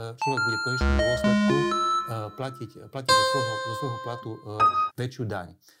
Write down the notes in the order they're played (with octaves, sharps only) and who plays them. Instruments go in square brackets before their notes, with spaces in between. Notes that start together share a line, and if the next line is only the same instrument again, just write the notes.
[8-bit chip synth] A5
F6
C#2
D#5
G#3
F4
E6
[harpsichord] C5
[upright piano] D#6